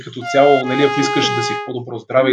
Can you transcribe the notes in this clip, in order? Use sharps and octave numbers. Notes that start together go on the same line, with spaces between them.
F5
G#4